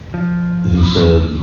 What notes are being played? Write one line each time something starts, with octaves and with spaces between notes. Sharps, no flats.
F3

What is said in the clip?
he said,